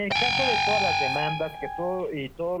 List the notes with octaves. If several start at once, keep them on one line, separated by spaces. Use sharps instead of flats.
G5 G#5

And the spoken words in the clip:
el caso de todas las demandas que todo y todos